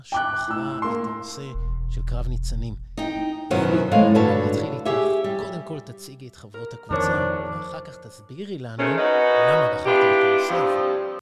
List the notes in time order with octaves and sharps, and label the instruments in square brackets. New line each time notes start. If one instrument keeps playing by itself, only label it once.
[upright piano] G5 D6 F#6
A2 E6
A#3 C6
[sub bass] E1
[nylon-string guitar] D#4 G5
F#2 B2 D#3 F3 F#3 B3
A2 G#3 C#5 F5
G2 D3 F#4 B4 C#5 A5
G4 G#4 C#5 E5
G3
[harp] A#4
[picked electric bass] F2 D#3 [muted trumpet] D4 [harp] A#4 C5 C#5
[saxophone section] D#3 G#3 A3 C4 C#4
C#4 D#4 F#4 B4 D#5
B3 D4 E4 F4 G4
G2 C3 F3 G3 C4 F4